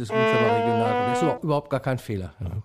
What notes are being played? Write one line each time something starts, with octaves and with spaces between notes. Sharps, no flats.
A3
A#3
B3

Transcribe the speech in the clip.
es gut, wenn man regional kommt. Das ist überhaupt gar kein Fehler.